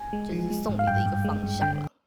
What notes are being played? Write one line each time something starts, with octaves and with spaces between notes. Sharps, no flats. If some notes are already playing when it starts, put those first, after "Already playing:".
Already playing: G#5
G#3
F3
G#3
G#2
F5
G2 G5
G2
G#3
G2
D3 G5